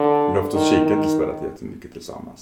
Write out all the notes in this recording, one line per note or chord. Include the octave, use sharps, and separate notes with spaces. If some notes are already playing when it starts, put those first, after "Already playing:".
Already playing: D3
D#3
D#3